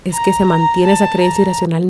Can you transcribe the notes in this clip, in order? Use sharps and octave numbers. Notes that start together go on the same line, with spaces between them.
A#5
A#5
A5
A#5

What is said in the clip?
es que se mantiene esa creencia irracional.